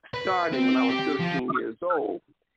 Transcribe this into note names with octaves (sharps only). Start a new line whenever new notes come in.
B4
C4
G4
F3 F4